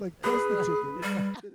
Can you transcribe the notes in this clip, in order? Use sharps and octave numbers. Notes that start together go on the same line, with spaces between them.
G#4 B4
G3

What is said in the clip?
like toasted chicken. It's like-